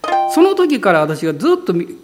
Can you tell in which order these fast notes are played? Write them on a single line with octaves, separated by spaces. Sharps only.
D#5 F4 G5